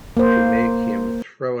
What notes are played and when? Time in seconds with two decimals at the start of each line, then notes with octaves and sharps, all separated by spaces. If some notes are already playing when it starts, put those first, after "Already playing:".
0.17 A#3 C5